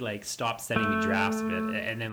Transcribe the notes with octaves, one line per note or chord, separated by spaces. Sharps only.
A3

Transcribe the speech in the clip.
like stopped sending me drafts of it. And then